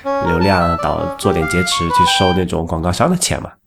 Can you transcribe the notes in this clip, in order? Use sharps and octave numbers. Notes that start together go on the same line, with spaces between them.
C#4
A#4
A5
E5
D5
C#4
G4
F5
C#6
B4
G5